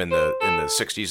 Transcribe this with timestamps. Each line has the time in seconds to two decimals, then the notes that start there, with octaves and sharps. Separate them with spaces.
0.11 C5
0.41 A4